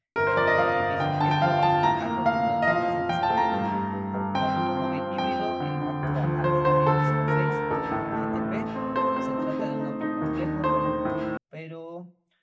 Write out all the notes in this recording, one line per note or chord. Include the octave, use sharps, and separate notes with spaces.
G1 A#4
C5
F2 D5
D#5
F2 F5
G1
D3 G5
D3 A5
G5
F3 F5
F2 A5
A2 A#5
A#3
A2 F5
A2
D#5
F3 F5
F2
F3 G5
A5
A3
A#5
G2
G2
G2
G2
C4 G5
F3
C4
C4
F2 G5
F2
D3
D3
D2
F3
F3 C5
D3 C5
D2 A4
A3
D2 A#4
D3
A1 A4
A2
A3
A1
A3
C4
A3 C5
C4 C5
D#4
A3
D#4
D#4
D#2
D4
A3 C5
D#3
A2